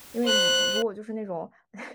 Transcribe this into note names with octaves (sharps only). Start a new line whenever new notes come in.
C5 F#6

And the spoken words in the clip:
因为你如果就是那种，